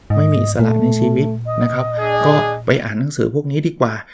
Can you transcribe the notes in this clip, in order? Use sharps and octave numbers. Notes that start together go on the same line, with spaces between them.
G#2 D#5
A#2 A3
D#5
D4 G#4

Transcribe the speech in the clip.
ไม่มีอิสระในชีวิตนะครับก็ไปอ่านหนังสือพวกนี้ดีกว่า